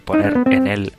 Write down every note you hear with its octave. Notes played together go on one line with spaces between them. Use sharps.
D#4
D4
B3
C4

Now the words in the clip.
poner en él